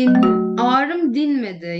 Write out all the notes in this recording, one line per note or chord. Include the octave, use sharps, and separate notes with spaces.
F#3
A3
F#4